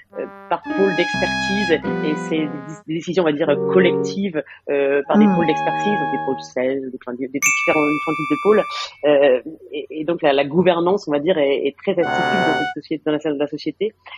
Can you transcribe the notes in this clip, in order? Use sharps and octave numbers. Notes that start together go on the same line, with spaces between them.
G3
D4 D#4 G#5
C2
F3 G3 B3 B4
G#3
C#3 F#3 G4 A#4
D#2 D#3 C#5 G#5
D6 C#7 D7 E7
D2 C3 F#5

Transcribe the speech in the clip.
euh, par pôle d'expertise et c'est des, décisions, on va dire, collectives euh, par des hmm. pôles d'expertise, donc des pôles sales, des, des différents, types de pôles. Euh, et, et, donc, la, la, gouvernance, on va dire, est, est, très atypique dans cette société, dans la, dans la société.